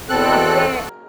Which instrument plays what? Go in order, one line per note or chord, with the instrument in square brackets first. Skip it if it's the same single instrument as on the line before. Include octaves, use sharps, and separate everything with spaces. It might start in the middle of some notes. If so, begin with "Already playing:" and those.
[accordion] E2 B2 C4 A4 F#6